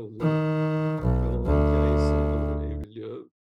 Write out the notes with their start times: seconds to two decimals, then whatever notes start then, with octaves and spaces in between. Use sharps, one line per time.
0.21 D#3
1.01 B1
1.45 D2